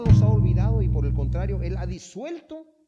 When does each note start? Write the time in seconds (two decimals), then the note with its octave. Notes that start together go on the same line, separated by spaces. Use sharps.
0.06 B1 G#2